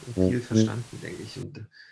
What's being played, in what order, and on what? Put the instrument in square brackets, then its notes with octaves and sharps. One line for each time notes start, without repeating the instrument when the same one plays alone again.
[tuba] F#2
A2